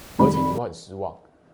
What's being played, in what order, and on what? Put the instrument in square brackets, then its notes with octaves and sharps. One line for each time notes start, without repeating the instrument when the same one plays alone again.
[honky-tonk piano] F2 C3 D#3 G3 B5